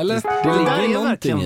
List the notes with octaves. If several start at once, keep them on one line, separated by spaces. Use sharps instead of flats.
G#4 F#5
E4 B4 C#6
G#5 D6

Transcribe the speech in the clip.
Eller? Det ligger där är verkligen det.